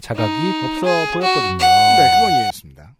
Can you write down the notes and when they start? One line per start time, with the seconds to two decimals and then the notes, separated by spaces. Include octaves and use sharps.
0.16 D#4
0.85 G#4
1.22 F#4
1.60 F#5